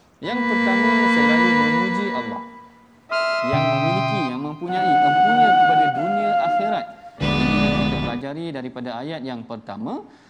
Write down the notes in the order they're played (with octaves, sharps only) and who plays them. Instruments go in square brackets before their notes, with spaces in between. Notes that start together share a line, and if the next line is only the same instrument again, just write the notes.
[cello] A#3 B4
[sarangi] E5 [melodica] C6 D#6 [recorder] F6
[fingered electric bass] B2 D3 C#4 [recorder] G5
[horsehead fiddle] F#5
F5
[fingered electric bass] D#1 A#1 D3 [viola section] G#3 D5 [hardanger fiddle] B3 B4